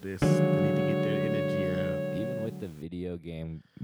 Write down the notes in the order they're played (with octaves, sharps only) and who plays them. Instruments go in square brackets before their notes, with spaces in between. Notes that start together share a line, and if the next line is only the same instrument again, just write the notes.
[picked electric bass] D3 G#3 [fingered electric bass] D#3 F3 [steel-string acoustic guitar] F#3 A#3 [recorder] C#5